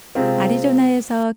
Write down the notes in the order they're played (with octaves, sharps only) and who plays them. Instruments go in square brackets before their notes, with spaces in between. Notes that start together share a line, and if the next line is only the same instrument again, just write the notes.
[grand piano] C3 G#3 C4 F4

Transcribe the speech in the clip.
아리조나에서